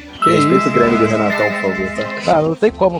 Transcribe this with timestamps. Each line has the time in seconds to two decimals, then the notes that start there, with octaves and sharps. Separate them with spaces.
0.22 G#3 E5 E6
1.30 A6 A#6 C7